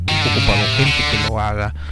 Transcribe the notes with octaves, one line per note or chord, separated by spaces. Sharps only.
D#3
D3
C#3
C#3
C3
D3
D3